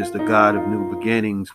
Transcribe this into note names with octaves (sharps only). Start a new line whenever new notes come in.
F4
D#4
F4
F4